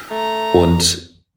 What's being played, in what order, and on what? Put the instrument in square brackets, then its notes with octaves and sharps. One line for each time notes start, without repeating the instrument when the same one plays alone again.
[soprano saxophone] A3 [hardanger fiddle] A#5